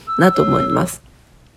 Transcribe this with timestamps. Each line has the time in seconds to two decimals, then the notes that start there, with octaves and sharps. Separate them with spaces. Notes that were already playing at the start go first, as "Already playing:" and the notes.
0.07 E6
0.34 C#5